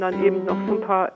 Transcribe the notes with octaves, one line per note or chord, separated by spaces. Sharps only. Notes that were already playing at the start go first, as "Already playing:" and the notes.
G3
F#3
G3
A3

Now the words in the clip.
dann eben noch so ein paar